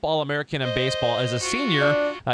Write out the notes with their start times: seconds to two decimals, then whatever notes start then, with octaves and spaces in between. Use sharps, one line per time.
0.62 C5 D#5
1.41 F4 F#4
1.81 D4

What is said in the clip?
All American in baseball as a senior. Uh,